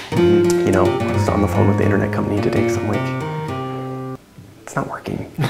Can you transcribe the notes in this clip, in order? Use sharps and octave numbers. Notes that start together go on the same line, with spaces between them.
D#3
F3
F3
F3
C3
A#2
F2
G#2
F2
G#2
G#2
A#2
A#2
A#2
C3
D#3
C3